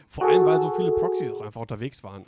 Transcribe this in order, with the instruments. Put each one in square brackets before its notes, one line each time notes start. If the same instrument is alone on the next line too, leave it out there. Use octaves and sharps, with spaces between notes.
[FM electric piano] F#4 G#4 A4